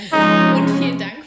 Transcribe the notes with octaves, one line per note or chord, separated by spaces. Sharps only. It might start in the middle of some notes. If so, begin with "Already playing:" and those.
C3 F3 G#3 C#4 D#4